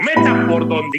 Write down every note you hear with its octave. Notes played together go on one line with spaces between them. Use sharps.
A2 G3 B3 E4 B5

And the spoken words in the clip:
meta por donde